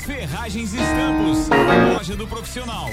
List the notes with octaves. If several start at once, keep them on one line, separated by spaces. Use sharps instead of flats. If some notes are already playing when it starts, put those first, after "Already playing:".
D3 D#3 D#4
C#3 A#3 F4 A#5
F2 F3 A#3 C#4 D4 F#4